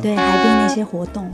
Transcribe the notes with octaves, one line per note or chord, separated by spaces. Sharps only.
C#4 F#4 G#5